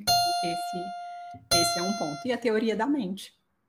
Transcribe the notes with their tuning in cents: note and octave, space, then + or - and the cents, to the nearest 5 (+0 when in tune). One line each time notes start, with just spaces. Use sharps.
F5 +10
F5 -20